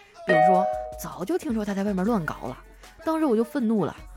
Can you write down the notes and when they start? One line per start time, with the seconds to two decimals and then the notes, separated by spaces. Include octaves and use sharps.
0.29 D#5 F#5